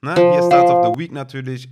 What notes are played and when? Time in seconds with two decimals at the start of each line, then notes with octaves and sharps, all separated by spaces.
0.16 F3
0.51 F3 F5